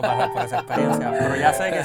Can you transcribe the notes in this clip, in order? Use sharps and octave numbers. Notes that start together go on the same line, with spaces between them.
G4 G5 A5 A#5
D#3 A#3 C4 D#4 A4 D5
G4 E5 F5
F2 C3
C5 C#5 E5 G5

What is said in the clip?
pasar por esa experiencia, pero ya sé que